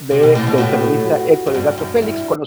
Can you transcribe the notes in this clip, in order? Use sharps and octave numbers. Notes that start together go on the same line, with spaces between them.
C3 G4
B2
A2
B2
A2 F#4
F#4
F#2
G2
F#2
G2 E4